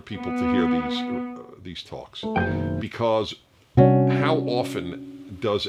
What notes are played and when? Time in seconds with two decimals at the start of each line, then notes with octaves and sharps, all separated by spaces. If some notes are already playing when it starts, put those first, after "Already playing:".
0.14 B3
2.23 A3
2.36 F#1 G#4 G5 G6
2.47 B2 D#3
3.77 C3 G3 C#4 D4 F#4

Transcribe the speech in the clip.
people to hear these, uh, these talks. Because how often does